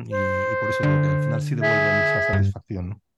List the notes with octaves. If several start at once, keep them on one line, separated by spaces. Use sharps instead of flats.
C5
D3
G#4 E5 G#6
G2